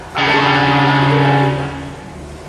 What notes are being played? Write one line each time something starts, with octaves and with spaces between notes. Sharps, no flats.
C#3 D4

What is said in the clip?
القرآن معناه لك الجنة